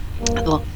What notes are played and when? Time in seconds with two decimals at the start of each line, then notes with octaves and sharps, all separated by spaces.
0.18 G2 F3 A#3 F4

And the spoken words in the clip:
Bon,